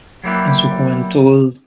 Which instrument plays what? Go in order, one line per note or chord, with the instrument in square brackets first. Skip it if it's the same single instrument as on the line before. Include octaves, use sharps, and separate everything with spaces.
[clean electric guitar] F#3 G3 A#3 E4 G4 B4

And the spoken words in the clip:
En su juventud,